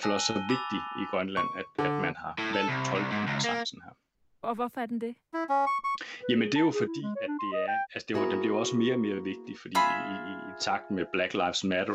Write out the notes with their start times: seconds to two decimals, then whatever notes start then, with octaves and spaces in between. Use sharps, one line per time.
0.03 G#5 A5 E6 F#6 A#6
0.18 D#7 G7
0.49 B5 D6 E6 A6 F7
1.37 C#6
1.78 D3
2.39 A2
2.55 A4
2.69 C2
2.96 C2
3.12 G#2
3.27 C#2
3.44 A#3
5.33 E4
5.49 C#4
5.66 C#6
5.84 C#6
6.22 B4
6.38 G#4
6.56 A5
6.73 G#4
6.87 E4
7.02 G#3
7.16 C#5
7.27 D4
7.39 C6
7.53 D#5
7.68 G5
8.14 A#3 B3 E4 F#4 G#4
9.75 F4 G#4 E5 B5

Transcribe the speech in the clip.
fald også så vigtig i Grønland, at, at man har valgt at tolke den her sang sådan her. Og hvorfor er den det? Jamen det er jo fordi, at det er, altså det var, den bliver også mere og mere vigtig, fordi i, i, i takt med Black Lives Matter